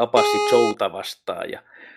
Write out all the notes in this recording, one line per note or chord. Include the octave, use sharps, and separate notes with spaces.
G#4